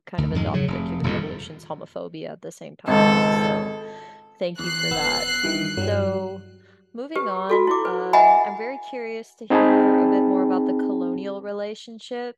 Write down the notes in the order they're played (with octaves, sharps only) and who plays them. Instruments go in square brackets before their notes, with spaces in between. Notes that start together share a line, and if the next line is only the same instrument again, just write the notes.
[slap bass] D2
F2 G#2 G#3
C#3 F#3
F1
D#1 F2 G#2
[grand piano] G#1 C#2 [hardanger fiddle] A4
[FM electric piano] E2 [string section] F#6 C7
[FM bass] D#1 [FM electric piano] B3 E6
[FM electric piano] G2 D#3 E3
[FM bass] G2 [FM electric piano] F#3 G3
[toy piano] G4 B4
F4 F#4 A4
E4 D6
B4
D#5 E5 F#5 G#5 A#5 B5
[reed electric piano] C4 D#4 G#4 G5 A5 B5